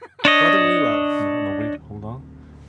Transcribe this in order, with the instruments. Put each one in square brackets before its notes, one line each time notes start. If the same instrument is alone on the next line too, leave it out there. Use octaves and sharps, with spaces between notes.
[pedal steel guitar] D4 C#5 D#5